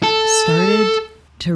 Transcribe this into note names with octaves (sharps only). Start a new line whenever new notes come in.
A4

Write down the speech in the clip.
started to